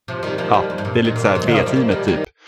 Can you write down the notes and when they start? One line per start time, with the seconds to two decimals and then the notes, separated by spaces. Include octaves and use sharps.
0.08 C3 F3
0.23 D#3 G3
0.38 F3 A#3
0.53 D#3 G3
0.70 F2
0.78 G2
0.85 A#2
1.05 A#2 D#3
1.16 A#2
1.25 C3
1.35 A#2 D#3
1.56 F3 A#3
1.66 D#3 G3
1.76 F3 A#3
1.91 D#3 G3
2.08 D#3 G3